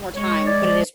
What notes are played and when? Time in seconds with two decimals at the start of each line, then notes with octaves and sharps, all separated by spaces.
0.14 G#3 C#5
0.45 D5
0.59 F3